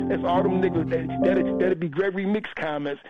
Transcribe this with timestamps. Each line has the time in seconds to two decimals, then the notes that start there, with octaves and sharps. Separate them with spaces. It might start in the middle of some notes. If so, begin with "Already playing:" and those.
Already playing: F2 C3 F3 D4 G4 G5
0.33 C3 F3
0.75 C2
1.09 F5
1.18 C3 G3 D5
1.35 C5
1.48 A4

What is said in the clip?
That's all them Negroes. That that that'd be Gregory Meeks comments.